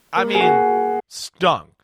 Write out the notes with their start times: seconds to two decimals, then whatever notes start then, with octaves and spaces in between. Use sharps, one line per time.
0.16 A#3
0.35 G#4
0.40 F#4